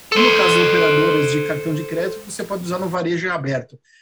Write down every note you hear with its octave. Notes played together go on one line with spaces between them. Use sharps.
A4 C5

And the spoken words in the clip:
E no caso das operadoras de cartão de crédito, você pode usar no varejo aberto.